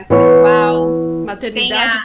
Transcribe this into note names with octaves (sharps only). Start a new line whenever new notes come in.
E3 B3 C#5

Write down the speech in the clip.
espiritual. Maternidade a...